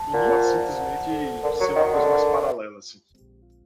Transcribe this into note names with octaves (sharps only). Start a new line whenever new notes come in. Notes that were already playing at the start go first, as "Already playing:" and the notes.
Already playing: A5
A#2 F#5
C5
F#5
A4
D3 A#4
F#3
D#3 F#5
D3
A#4